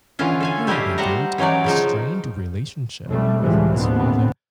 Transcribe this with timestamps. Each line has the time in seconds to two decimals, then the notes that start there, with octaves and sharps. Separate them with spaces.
0.19 D3 E3 C#4 F4
0.40 A4 F5 G#5
0.67 G3 A3 E4 G4 D#5 F5
0.98 G3 C5 F#5 A#5
1.38 E3 F#3 C#4 D#4 D5
1.64 C#3 F3 D#4
3.06 B1 F2 G3 A3
3.40 C#2 A2 E3 F3 G3 G#3
3.76 D#2 A2 D3 B3 C4